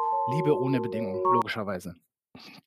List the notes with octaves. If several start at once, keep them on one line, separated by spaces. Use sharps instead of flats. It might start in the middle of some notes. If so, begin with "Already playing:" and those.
Already playing: A#4 A5 C6
C#5
F#4
F#4
A#4
C#5
F#4
A#5 C#6